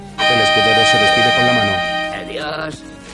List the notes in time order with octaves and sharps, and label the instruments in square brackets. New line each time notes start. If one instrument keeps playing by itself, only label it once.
[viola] D#5 G5